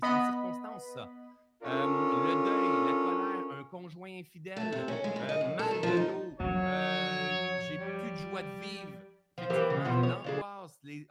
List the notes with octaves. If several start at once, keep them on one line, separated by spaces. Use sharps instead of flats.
B3 D#5 B5
C#4 D4 F4 A4 A#4
A3
C3
C#4
G#3
C#3
D#5
F#2
A4
D#3
F3
D#4
F#2 F3 F#3 C#5
G3
F3
E3 A#3 G4
C#3
E2 B2 F3
C#5
C#3 D4 G#4